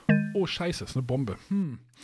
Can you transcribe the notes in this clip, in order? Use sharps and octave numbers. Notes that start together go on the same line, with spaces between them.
D#3 G#3 G6 A6 D#7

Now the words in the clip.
oh scheiße, ist eine Bombe. Hm,